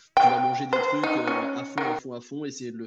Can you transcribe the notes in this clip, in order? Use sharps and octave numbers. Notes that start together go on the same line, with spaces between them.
G5
C5
D#4
C#4
D#3